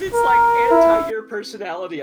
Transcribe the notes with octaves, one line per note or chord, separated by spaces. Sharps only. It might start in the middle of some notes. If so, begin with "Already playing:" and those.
A#4
E4